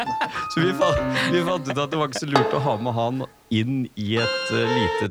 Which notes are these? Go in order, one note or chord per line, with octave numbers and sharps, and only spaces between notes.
A5
D#6
C#3
D5
C3
C4
A3 G#4
C5 F6
A4 A#4